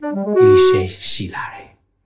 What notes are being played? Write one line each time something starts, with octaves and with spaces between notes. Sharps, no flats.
D4
G3
G#3
F#4